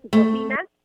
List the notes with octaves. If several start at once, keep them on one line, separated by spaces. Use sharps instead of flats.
A3